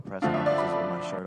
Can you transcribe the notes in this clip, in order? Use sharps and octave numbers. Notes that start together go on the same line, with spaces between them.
F2 D3 F3 A3 D4 F5
E5
D5
B5